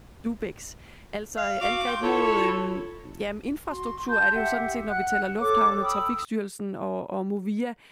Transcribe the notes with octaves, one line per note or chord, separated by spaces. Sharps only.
F5
F#4 F5 D6
G5 C6
E4 F4 A4 C#5
F#4 C6
A5 C6 G6
G4 E5 F#5 G5
F#5 F#6
A4 C#5 D6
G5 B5 D#6 E6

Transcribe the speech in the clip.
Dubex. Altså øh, angreb mod øhm, ja, infrastruktur er det jo sådan set, når vi taler lufthavne, Trafikstyrelsen og, og Movia.